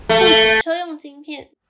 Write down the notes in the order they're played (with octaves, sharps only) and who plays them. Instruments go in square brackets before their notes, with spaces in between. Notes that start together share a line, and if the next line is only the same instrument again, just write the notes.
[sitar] A3